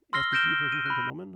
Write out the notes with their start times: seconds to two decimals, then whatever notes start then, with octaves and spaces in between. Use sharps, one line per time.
0.13 C6 E6 F6 A#6 C7 G7
0.32 F6 G6 A#6 D7 E7 G7
0.72 D#7
0.86 B5 F#6